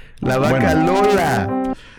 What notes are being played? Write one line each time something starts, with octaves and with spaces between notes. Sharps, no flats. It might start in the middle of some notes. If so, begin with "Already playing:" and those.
G3
E4
C4
C4
G3
G3
G3
C4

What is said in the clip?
La vaca Bueno. Lola.